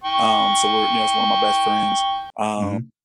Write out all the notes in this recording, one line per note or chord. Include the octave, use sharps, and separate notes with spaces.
G5 C#6